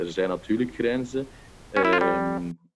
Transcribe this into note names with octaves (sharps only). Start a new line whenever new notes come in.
C#4
E4
F4
G3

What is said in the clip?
Er zijn natuurlijk grenzen. Ehm,